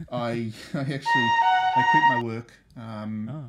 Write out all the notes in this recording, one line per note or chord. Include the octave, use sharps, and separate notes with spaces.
A#5
F#5
A#5